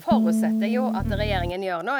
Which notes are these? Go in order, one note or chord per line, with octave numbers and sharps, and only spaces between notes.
A3
D#1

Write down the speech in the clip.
Det forutsetter jo at mm. regjeringen gjør nå.